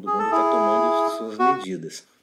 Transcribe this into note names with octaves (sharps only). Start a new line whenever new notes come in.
G#4
A4
E4 G#4
F#4